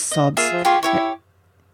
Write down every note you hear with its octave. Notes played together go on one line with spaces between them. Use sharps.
D#5
A#3 F4 G#4 E5
F3
F4 G4 G#4 C#6
E4 G4 C#5 C#6